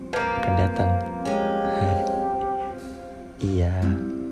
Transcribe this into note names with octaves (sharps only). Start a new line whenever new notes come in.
F3 A#3 B4 G6 G#6
G#3 C#4 G4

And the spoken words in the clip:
akan datang. Iya